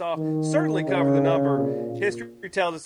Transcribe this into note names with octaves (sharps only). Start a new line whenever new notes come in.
D#3
C#3
C#3
A#2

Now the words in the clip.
off. Certainly cover the number. History tells us